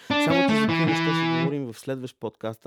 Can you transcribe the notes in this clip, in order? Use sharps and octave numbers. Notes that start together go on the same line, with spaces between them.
D4
C#4
A3
E3
E3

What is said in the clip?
Само, че за тия неща ще говорим в следващ подкаст.